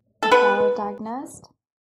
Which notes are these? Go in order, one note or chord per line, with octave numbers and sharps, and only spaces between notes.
A4
B3 B4